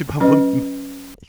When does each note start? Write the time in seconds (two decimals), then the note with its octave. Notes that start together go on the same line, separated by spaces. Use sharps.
0.20 F#3 C#4 B4 D#5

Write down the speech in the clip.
überwunden? Ich